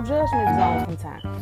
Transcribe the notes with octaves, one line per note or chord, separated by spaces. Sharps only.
A#5
G#5
D#2 D#3 F#5
F#5